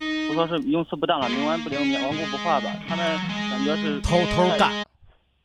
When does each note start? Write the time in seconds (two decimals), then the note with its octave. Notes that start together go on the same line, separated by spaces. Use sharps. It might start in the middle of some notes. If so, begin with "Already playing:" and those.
Already playing: D#4
1.22 G#3
1.33 A#3
1.72 C#4
2.12 G#3
2.90 F#3
3.29 G#3
4.08 G#3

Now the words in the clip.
不说是用词不当了，冥顽不灵、冥顽固不化吧，他们感觉是偷偷干，